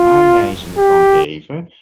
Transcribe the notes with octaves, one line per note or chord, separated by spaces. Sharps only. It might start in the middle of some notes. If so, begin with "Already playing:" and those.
Already playing: F4
G4